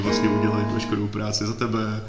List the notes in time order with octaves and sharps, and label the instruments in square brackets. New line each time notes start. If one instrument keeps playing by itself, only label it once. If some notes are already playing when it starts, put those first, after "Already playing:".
[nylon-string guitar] G#3 A#3 D#4 E4